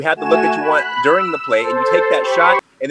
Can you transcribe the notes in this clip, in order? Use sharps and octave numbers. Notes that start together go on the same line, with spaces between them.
A3 F#4 G#5 E7
B5 F#6
E6
A4 C5
G4 C5 B5 C#6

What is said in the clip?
have the look that you want during the play and you take that shot and